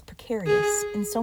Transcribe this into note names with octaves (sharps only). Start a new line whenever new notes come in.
G#4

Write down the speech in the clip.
precarious in so